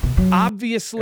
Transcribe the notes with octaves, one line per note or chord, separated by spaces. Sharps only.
B2
F#3